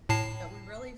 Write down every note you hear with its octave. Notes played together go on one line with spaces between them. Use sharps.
A2 A5 C7